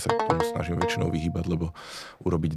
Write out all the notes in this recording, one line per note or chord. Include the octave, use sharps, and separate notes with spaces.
A#3
A3
E3
A#3
A#3